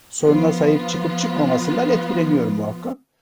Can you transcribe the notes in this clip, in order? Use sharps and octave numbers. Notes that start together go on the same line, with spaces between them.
F3 B3 F4